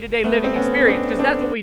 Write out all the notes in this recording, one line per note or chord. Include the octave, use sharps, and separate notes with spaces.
A3 B3
C4
B3 C#4
C4 D4
C4 D4